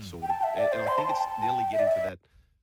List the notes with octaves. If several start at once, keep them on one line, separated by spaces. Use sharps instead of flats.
G5
A5
G5
E5
D5
C5
C6
A5
G5
A5
G5
E5
D5
E5